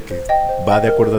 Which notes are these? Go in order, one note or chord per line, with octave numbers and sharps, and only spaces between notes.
C5
D#5 G5
C5
D#5 G5
A#4